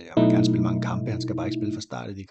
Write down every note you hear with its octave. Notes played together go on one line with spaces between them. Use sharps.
B2 F#3 A3 D#4 E4